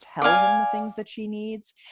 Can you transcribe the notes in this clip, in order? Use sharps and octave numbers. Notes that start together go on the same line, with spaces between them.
D5 F5 G#5